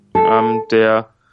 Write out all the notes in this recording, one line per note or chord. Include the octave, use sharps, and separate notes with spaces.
A4